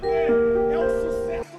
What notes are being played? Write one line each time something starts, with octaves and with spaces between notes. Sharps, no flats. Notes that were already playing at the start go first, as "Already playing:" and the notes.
G4 A#4
A#3
G4
C5
C5